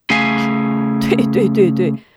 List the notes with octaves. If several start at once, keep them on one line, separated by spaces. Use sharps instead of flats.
C#3 A3 G#4 E5 F5 G#5